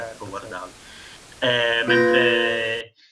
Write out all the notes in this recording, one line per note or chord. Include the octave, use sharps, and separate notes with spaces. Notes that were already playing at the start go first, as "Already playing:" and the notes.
A#3 F4 B4 G6 G#6 A#6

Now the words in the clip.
certo, lo guardavi. Certo. Eh, mentre